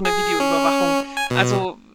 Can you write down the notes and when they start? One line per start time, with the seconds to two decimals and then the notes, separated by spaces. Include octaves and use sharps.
0.05 G#4
0.40 C#4
1.17 G#5
1.30 B2